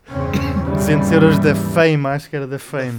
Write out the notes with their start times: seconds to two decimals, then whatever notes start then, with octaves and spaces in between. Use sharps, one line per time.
0.11 E2 G2 C#3 C4 C#4
0.63 D#2 G#2 C#3 E3 G3